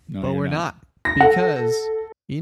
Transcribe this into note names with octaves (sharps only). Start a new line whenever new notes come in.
A#6
A4 F#5